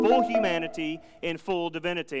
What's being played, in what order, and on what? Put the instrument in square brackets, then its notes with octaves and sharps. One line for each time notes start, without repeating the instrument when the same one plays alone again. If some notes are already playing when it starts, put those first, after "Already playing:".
Already playing: [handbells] B3 E4 A4
F5
E5